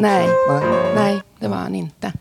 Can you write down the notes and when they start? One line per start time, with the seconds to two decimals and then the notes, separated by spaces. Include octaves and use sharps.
0.09 C5
0.26 C5
0.61 G1 G2 F3 A#3 C5
0.72 C#5
0.85 C#5
0.96 C#5